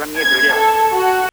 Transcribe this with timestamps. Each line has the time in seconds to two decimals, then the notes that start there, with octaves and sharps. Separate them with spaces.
0.20 G#6
0.53 A4
0.92 F#4